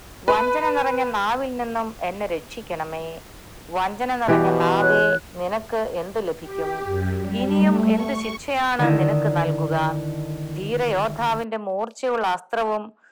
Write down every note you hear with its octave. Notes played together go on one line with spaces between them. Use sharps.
B4
B2 E3 G4
C#5 F#6
G4
F#2
G3
A3
C#6
D3 D#3 D#4 E4